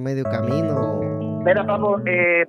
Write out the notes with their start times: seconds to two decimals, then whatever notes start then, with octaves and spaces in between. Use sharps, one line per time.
0.25 G#2 C#5 E5
0.44 A3
0.51 C#5 E5
0.63 D#3
0.76 A4 C#5
0.83 D#4
1.02 D#3
1.21 A3
1.41 D#3
1.59 A3
1.80 G#3
1.98 B2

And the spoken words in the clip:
medio camino. Mira, Papo, eh,